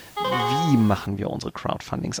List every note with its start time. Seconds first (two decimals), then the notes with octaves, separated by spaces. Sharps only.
0.17 G#4
0.24 C5
0.32 F#4
0.39 G#4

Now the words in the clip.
wie machen wir unsere Crowdfundings?